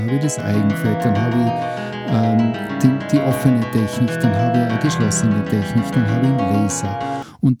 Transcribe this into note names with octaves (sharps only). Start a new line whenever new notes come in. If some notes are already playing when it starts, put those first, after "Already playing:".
Already playing: B3
G#3
E4
E3
C#3
E3
A#3
E2
B2
A#3
D#4
B2
G#3
G#3
A#3
G#2
E4
G3
C#3
E4
G#3
C#3
B2
B2
B2
B2
E4
E3
A#3
E4
G3
B2
E2
G3
E4
C#4
G3
G3
C#3
E3
C#3
A#3
C#4
C#4
A#2
A#3
C#3